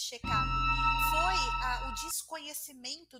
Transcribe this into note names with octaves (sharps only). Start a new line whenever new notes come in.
F1 C#4 A#5 E6